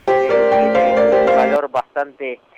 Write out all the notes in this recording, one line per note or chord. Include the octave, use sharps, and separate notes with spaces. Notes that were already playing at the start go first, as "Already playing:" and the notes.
G4 C5
A#4 D5
D5 G5
C5 F5
C5
A#4 D5
G4 C5
C5 F5